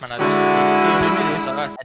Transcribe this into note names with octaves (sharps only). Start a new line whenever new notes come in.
D3 G#3 E4 F#4